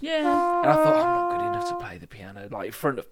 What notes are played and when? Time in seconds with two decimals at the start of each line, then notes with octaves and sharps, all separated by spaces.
0.24 F4
0.63 D#4
1.02 F4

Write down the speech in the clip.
Yeah. And I thought, I'm not good enough to play the piano, like in front of